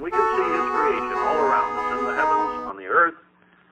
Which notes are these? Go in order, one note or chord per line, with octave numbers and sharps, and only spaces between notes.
F#4 A4
B3
G#4
F#4
B3 A4
F#4
B3 G#4
D#4
B3
B3
G#4
D#4
B3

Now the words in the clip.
We can see his creation all around us, in the heavens, on the earth,